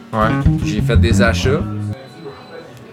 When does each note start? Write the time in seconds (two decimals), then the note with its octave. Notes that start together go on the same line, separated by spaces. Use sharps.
0.22 D#3
0.29 C#3
0.45 D#3
0.62 D#3
0.79 C#3
0.95 F2
1.10 G2
1.27 F2
1.44 G2
1.60 G#2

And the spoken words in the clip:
Ouais. J'ai fait des achats.